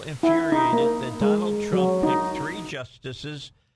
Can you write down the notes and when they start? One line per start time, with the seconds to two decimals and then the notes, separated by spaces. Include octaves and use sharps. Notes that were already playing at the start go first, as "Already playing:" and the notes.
0.23 E4
0.52 D#4
0.73 A#3
1.21 G#3
1.73 F#3
2.03 D#4